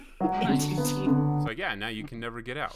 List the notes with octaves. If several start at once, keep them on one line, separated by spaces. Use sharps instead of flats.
F#3
D3
B3
D3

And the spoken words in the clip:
Nice. In too deep. it's like yeah, now you can never get out.